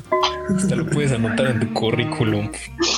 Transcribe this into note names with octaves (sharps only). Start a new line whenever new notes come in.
F#4 D#5
A3 A#3
D#3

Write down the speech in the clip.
Hasta lo puedes anotar en tu currículum.